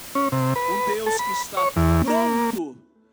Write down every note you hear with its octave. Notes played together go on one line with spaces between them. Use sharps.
C#4
C3
B4
A4
B5
C#5
E2
A#3